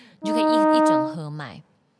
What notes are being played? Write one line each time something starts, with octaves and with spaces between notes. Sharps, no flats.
D#4